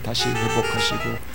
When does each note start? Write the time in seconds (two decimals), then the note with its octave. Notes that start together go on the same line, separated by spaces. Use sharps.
0.20 F#4 G#4
0.34 G4 A4
0.48 G4 A4
0.62 G#4 A#4
0.76 G#4 A#4
0.91 D#5
1.00 E5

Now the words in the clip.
다시 회복하시고